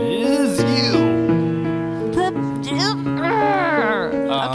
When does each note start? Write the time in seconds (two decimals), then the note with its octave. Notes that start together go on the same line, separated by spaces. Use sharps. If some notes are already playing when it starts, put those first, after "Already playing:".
Already playing: A#3 C#4
0.24 C#4
0.58 A#2
0.93 E4
1.29 E3
1.65 E4
2.00 A3
2.36 C#3
2.71 C#3
3.06 C#3
3.41 D4
3.77 A#3
4.12 C#4